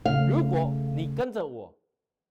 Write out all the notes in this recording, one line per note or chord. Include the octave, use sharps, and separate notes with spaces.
C#3 A3 F5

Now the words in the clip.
如果你跟着我，